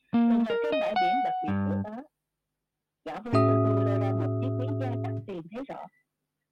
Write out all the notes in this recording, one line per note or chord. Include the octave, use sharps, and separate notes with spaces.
A#3
A#4
D#5
F#5
G2
A2 C#4 F#4 G#4 E5 D#6